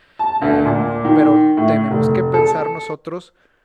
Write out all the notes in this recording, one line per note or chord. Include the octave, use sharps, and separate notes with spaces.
A5
D2
A#2
D#3
A2
F1
A4